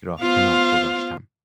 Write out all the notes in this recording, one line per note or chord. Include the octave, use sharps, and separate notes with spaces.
B3 F4 C5 F5